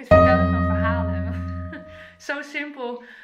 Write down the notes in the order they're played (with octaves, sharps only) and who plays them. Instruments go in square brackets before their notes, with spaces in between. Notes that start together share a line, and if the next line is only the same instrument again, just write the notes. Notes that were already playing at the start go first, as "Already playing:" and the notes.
[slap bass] F2 F#3 [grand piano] D#5